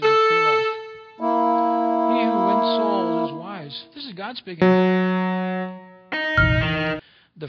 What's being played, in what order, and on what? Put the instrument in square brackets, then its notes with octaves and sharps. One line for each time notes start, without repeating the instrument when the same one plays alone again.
[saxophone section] A4
[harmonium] A#3 E4
[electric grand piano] F#3
[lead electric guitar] D#4
[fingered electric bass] F1 A#1 E3 [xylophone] F6
[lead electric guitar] D#3 [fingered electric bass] E3